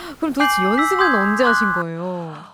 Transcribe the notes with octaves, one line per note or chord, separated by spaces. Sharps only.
G#5 D6 G6 C7 F#7
E6 B6
C6 D#6 G6 G#6
C6 D6 F#6